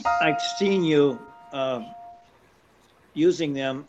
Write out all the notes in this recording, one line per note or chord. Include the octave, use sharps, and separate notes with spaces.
F5 A#5 D#6 F6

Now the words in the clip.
I've seen you uh, using them.